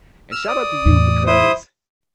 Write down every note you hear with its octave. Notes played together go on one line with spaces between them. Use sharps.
E6 F6
D5 D#6
E2 A2
E4 C5 D#6